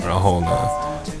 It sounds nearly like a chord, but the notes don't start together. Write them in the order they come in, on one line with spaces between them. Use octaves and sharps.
F#5 C6 D5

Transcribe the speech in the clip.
然后呢，